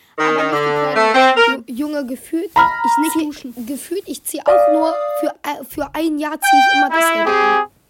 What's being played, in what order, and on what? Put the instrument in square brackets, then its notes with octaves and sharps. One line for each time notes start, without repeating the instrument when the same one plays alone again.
[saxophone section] D#3
D#3
D3
A3
C4
A#4
[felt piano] A#5 B5 F6
[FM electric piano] D5 F5 D#6
[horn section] G5
E4
C4 G4 G#4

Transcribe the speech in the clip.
aber nicht die Kleidung wechseln können? Ju- Junge, gefühlt, ich Nicht zieh, duschen. Gefühlt, ich ziehe auch nur für, äh, für ein Jahr ziehe ich immer dasselbe an.